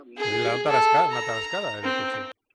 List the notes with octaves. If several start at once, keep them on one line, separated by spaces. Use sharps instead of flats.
G#4
A4
A#5
C4